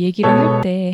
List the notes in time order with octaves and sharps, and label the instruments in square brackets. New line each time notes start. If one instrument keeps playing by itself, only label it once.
[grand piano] B2 G#3 B3 A4 C#5